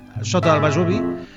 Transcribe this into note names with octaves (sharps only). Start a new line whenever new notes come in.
G#2 B2
A2 G#3 E5
F2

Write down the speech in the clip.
sota del Vesuvi